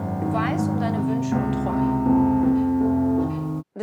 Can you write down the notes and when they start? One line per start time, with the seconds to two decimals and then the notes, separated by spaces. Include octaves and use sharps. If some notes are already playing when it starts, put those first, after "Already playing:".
Already playing: G#1 F#2
0.22 D#3
0.58 G#2
0.96 C3
1.32 C#2
1.69 C3
2.06 F2
2.43 F2
2.81 F1
3.18 D#3